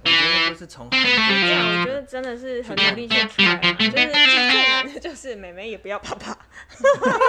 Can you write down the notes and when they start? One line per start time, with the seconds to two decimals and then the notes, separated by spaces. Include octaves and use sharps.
0.06 E3
0.93 C4
1.05 B3
1.18 A3
1.30 G3
1.42 F3
2.78 G3
3.12 A3
3.39 G3
3.46 F3
3.63 F3
3.80 A3
3.97 B3
4.14 D4
4.26 C4
4.37 B3
4.49 C4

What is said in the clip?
我觉得那就是从很多呀，我觉得真的是很努力去 try 啦，嗯就是最难的就是妹妹也不要爸爸，